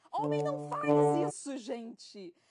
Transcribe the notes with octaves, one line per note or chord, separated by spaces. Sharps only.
D3
D3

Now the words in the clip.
Homem não faz isso, gente!